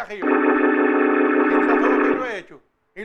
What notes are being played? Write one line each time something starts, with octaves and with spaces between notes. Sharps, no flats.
C4 D4 D#4 F#4 G#4 A4